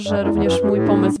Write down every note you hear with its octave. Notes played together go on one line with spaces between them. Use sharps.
G2 D5
F#2
E4
E2
F#2 B4
F#2
G4
A2
D4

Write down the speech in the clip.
że również mój pomysł